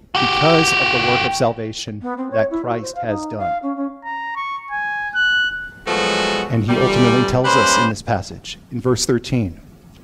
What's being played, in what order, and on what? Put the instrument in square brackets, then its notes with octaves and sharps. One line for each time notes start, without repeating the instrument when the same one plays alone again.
[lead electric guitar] F#4 G4
[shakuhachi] B3
C4
C#5
E4
F#4
C5
F5
D#4
F5
C#4
C#4
[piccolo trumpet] A#5
C#6
G#5
F#6
[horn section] F3 F#3 G#3 A3 B3 F#4
A#2 D3 E3 G3
G3 A#3 C#4 B4 C5